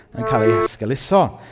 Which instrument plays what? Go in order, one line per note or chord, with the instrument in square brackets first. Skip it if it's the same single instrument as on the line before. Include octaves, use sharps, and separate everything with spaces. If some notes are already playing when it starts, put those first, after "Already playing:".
[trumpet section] A3
[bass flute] F4